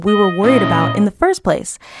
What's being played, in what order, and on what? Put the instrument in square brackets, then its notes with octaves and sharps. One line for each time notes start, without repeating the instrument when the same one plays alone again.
[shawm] D#5
[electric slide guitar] A#2 C#4 E4 [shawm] D#5